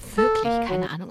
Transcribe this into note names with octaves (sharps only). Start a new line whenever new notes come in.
A4
A#3
F#3